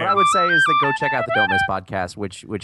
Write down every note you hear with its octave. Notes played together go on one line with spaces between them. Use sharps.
E6
D6
E6
G6
D6
A5
A5
E5
E5
G5
A5
G5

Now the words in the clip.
what I would say is that go check out the Don't Miss podcast, which which